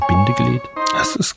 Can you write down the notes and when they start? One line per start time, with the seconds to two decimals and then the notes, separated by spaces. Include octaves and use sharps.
0.02 C#5 G#5
0.76 D#4 C5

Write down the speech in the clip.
Bindeglied? Es, es